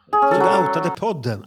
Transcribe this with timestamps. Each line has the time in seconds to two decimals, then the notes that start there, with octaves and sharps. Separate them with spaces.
0.13 G#4
0.22 C#4
0.31 A4
0.40 F#3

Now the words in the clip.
så Då- du outade podden?